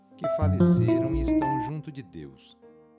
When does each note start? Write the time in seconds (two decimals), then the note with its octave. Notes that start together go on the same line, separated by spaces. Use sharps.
0.24 E5
0.42 F#2
0.60 F3
0.77 A#2
0.88 E4
1.13 A#1
1.28 D#4
1.42 A5